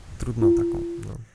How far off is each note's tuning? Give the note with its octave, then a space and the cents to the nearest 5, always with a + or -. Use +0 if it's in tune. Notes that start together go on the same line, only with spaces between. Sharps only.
F4 -40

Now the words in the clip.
trudno taką. No.